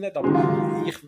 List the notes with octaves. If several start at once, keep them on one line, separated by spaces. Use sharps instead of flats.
D#3 F#3 G#3 F4 G4